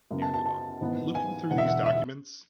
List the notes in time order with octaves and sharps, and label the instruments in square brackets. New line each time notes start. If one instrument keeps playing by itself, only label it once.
[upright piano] F#2 C#3 F#3 B3
A5
A5
A5
G#1 G#2 E3 B3
G#5
E1 E2 D3 F#5
E5
F#5
E5